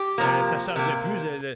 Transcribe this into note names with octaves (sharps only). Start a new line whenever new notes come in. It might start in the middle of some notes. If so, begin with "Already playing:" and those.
Already playing: G4
C3 F3 A#3
C3 A#3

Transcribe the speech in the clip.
ça chargeait plus,